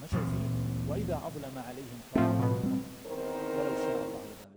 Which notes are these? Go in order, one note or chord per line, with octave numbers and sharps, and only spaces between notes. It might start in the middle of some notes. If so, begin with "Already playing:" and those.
D2 A#2 E3 C4
A2 F3 A3 C4
B2 B3
G3 C4
E2 D#3 C4 D#4 A#4 C5